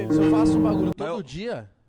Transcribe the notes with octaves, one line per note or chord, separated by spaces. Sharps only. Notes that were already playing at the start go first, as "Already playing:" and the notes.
Already playing: A2
D#3
F1